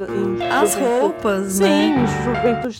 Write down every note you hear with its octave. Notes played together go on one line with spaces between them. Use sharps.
A#2
C#5 E5 F5
F#4 G4
D2 D3 G3 F#4
F5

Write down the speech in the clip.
em, As roupas, Sim, né? Juventude